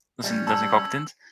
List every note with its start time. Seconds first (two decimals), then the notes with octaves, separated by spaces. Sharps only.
0.24 G3 C#4
0.47 A5 E6